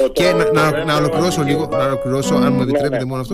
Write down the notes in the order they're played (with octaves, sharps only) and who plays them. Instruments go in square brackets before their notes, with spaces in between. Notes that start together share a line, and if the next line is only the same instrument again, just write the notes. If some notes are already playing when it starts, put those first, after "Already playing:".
[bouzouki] A3 D#5
[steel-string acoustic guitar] D#3 [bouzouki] E3 C#4
[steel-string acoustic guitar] G2 F#4
C#5
[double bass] G3 B3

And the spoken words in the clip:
και να, να, να ολοκληρώσω λίγο να ολοκληρώσω αν μου επιτρέπετε ναι, ναι, μόνο αυτό.